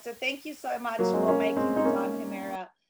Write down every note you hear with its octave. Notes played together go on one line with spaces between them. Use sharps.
F#3 A#3
G#3 C4
A#3 C#4
G#3 C4
C4 D#4
A#3 C#4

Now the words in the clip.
So thank you so much for making the time, Humaira.